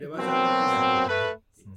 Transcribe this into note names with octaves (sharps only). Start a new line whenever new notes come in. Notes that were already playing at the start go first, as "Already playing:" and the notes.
B2 F#3 A#3 C4
A3 B4